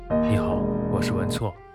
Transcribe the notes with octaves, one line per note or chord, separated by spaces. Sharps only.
D#2 D#5
E1
D#2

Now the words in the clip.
你好，我是文措，